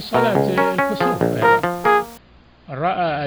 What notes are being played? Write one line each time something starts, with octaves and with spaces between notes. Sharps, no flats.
B2 A#4
C#2
C#4 A#4
C#4
F3 G#4
A#1
F3 A#4
F3
A#3 G#4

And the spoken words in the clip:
صلاة الكسوف أيضا. رأى